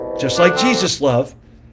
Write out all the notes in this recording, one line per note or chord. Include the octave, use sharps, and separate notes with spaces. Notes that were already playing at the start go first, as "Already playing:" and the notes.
Already playing: C2 B2
D2 D3 D4
C4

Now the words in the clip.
just like Jesus loved,